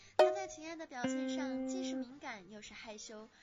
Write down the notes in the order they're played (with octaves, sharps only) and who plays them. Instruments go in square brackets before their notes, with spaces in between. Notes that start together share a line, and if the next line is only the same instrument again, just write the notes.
[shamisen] F#4 D#5
[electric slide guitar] C4